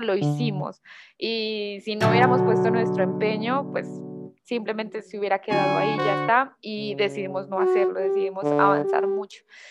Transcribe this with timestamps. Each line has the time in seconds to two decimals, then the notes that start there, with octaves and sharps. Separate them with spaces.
0.21 D3
2.01 B2 D3 F#3
5.51 D3 F#3 C#4 F4 G#5 C#6
5.98 F#4 C5
6.78 C#3
7.58 F#4
7.99 G4
8.43 D3
8.84 G4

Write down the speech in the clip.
Lo hicimos. Y si no hubiéramos puesto nuestro empeño, pues simplemente se hubiera quedado ahí, ya está, y decidimos no hacerlo, decidimos avanzar mucho.